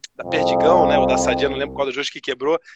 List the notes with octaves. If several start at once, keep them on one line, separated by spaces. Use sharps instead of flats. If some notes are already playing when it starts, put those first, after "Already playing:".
C2 F2